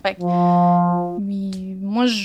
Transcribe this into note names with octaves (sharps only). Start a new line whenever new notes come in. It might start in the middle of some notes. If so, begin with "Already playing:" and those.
F3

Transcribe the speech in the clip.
Fait moi,